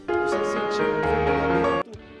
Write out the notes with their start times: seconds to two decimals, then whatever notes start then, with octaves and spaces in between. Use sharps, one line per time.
0.08 F4 G#4
0.32 G#3 C#5
0.56 G#3 G#4
0.79 D#3 A#4
1.03 D#2 G#4
1.27 C#4 A#4
1.50 F3
1.64 C#5